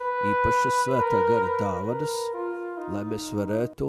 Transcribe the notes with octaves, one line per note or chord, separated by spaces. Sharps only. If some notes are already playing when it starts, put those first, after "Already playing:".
Already playing: B4
A#4
B4
A#4
F4
D#4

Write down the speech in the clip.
īpašas svētā gara dāvadas, lai mēs varētu